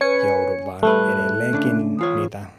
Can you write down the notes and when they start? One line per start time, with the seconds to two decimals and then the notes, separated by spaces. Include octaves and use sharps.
0.01 C#4 B4 G#5 C#7
0.83 A2 G3 A3 B4 F#6
1.53 C#3 D4
1.98 E2 F4 C#5 D#6